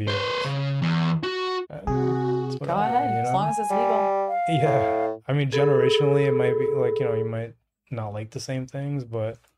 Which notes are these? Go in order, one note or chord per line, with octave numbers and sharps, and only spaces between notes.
B4 C5
C#3
E2
F#4
C3 F#4 G#4
F#5
G#5
G3
F5
A2
G#4 A4 B5